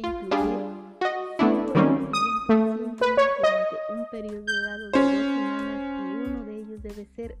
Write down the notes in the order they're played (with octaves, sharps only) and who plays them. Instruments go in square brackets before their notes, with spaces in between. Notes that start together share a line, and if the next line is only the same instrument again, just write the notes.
[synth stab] F4
G3 D4 F4 G#4
F#4 D#5
A3 B3 D4 E4
D#3 F#3 G3 A#3 C4 C#4
D#6
A3
B4
C#5
D#5
G6
[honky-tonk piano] C#4 C5